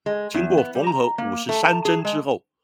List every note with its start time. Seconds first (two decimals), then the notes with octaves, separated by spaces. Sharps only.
0.06 G#3
0.34 E2
0.58 B3
0.75 G3
0.87 A#5
1.18 A#3
1.49 A3
1.65 A5
1.85 G#4
2.05 G#3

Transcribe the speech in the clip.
经过缝合五十三针之后，